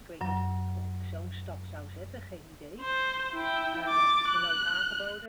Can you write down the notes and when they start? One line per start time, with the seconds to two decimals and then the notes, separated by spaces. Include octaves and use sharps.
0.21 F#2 F#3
2.81 C5
3.33 E4 G5
3.88 D6 A6
4.28 F#6